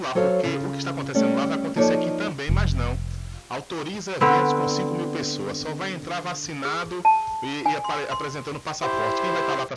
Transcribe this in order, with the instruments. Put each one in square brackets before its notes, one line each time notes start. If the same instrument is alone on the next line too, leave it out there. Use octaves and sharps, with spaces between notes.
[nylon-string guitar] F#3 A4 C5 C#5 F5
C#3 F4
G3 A3 C#4
F3 A#3 D#4 A4 C#5 D5
[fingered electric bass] F1
[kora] D3 B3 C4
[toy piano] G#4
A5
G#5
C6
C6
[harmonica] E4 G4 C5